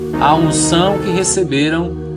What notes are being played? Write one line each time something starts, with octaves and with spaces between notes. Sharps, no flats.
C2 C3 D#3 D#4
A4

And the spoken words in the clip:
a unção que receberam